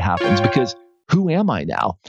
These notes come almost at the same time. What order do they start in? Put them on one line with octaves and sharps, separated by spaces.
C#5 F4 G5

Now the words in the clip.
happens because who am I now?